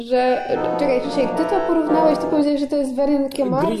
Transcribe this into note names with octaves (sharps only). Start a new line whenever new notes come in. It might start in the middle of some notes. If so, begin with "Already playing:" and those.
F#5 G5
B2 F3 B3 D#4 A4
B2 F3 F#3 A#3 D4
E4 A4 B4 E5 A#5
E3 F#3 A#3 D#4 F4 G4
E2 B2 E3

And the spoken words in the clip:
że... Czekaj, Krzysiek, ty to porównałeś, ty powiedziałeś, że to jest Weronika Mars?